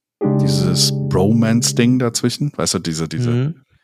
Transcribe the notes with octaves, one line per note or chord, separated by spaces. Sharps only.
C#3 G#3 D4 D#4 G4 G#4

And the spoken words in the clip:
dieses Bromance-Ding dazwischen, weißt du, diese, diese, mhm.